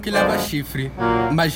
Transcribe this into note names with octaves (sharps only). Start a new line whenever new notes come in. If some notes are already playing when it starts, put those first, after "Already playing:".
F#2 D3 F3 G#3 B3 C5 D5
A#2 F#3 A#3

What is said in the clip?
que leva chifre, mas